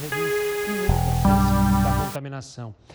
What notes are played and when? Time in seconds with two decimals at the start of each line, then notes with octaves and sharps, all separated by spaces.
0.12 G#4
0.89 E1
1.25 B1 G2 G3